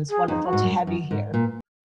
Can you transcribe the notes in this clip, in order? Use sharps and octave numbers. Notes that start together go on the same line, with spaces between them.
G#4
F2 D#4
F#4
G#2
F#2
F#2
G#2
A#2